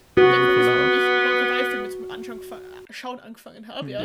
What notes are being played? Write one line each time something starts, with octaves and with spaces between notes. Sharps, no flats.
B3 F#4